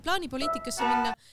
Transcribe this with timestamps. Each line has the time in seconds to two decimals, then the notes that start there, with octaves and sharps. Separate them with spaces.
0.42 E5
0.78 B3 F#4 A#4 A5